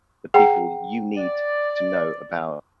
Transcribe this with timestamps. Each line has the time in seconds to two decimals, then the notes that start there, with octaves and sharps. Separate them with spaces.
0.34 G#4 F#5 G5 A#5
1.18 D5